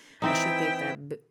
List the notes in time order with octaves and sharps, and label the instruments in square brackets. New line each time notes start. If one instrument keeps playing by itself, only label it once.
[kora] E3 C4 D#4 [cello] E4 G5